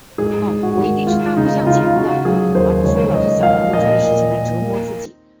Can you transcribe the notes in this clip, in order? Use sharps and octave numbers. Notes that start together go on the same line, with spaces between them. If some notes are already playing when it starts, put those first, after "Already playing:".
G#2 G#4
G#2
F#4
D#3
G#3 F4
C#3 D#4
C#3 F4
C#3 F#4
F#3 G#4
D#2 C5
C#2 C#5
C#2 D#5
F3 F5
A#2 D#5
A#2
A#2
A#3